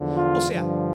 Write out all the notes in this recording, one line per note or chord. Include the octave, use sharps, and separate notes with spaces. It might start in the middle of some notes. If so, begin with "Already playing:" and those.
Already playing: E2 D3 F3
F4
G2 D3 F3